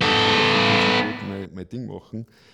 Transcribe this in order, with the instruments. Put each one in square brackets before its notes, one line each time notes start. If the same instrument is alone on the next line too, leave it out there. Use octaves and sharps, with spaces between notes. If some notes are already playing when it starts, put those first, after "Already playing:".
[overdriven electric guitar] B3 A4